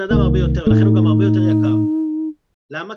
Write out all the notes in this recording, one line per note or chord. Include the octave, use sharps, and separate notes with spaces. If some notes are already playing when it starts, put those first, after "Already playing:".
C2 D#3 A#3
A2 A3 D#4